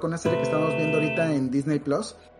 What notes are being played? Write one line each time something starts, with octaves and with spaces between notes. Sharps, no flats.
C3 A3 B4